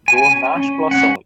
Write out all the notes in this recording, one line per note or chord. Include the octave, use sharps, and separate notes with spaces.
G#5
C#4
C#4
C#4 F#5